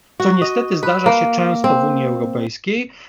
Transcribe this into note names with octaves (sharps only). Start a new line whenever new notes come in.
F#4
D#5
B4
A#3
C4